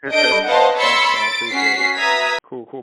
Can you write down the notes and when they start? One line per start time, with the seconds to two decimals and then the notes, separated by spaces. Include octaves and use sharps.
0.10 D4 A4 D#5 G6 D7
0.45 B4 C5 D#5 F5 F#5 A5
0.75 C#5 B5 C6 E6 A6 C#7
1.15 A6 D7
1.52 C#4 F#4 B6 C7
1.98 B4 E5 A#5 D#6 G#6 B6